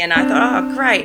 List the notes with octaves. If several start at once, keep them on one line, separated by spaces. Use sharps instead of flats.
C4 D4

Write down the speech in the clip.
And I thought, oh, great.